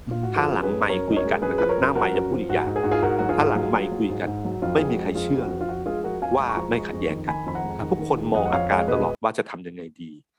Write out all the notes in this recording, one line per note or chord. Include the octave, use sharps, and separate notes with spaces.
F4
F#4
F3 F4 G#4
F#2
G#4 B4
F#2
F#2 A#4 C#5
F#2 D#5
A#4 C#5
G#3
F#2 G#4 B4
F3 B4
A#4 C#5
F#2
F3 F#4 A#4
F#2
F3
G#2 F#4
G#2
G#4
G#2 F#4
F4 G#4
G#2 F#4 A#4
F#3 F#4
F4 G#4
G#2
F#3
F#3
F#3
G#2
G#2
F#3
F2 F4
F2 G#4
F#4
G#3
F2 F4 G#4
F2 F4
F#4
F2
F4
F3 F#4
G#3 F4 G#4
F3 F#4 A#4
F2 F5 G#5
G#3
A#5 C#6
F3
G#3
F2
D#3
D#3 G#5 B5
F2 B5
F#5 A#5
G#3
D#3
D#3
G#3
F2 D#5 F#5
F#5
F2 C#5 F5
G#3 C#5 F5
B2 B4 D#5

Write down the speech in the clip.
ถ้าหลังไม่คุยกันนะครับ หน้าไม่จะพูดอีกอย่างนึงถ้าหลังไม่คุยกันไม่มีใครเชื่อเลยว่าไม่ขัดแย้งกันทุกคนมองอาการตลอดว่าจะทำยังไงดี